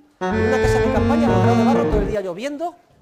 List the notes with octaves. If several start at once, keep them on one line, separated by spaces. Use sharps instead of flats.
F#3
F#2 A3
A2
F#2
C4
F#2 A#3
A2 F#3
A#3
F3
D#3
C#3 F3